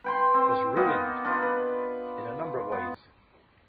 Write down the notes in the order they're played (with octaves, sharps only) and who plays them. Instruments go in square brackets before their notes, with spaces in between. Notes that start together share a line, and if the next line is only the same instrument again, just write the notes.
[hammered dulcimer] B4 G5 C6
C4
A#3 B3 D#4
D4 F4 B4 D#5
B4
B3